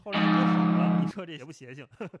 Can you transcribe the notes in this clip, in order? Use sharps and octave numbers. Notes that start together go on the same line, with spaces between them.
F2 G#2 D#4